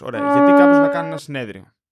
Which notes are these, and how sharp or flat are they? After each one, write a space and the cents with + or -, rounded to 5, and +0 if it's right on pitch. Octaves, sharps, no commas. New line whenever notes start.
C#4 +45